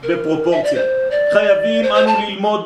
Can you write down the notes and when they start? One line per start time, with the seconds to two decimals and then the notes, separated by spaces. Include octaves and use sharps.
0.03 A#4
0.51 E5
0.63 D5
0.74 C5
1.11 D5
1.83 C5
1.94 C5
2.07 A5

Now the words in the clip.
בפרופורציה. חייבים אנו ללמוד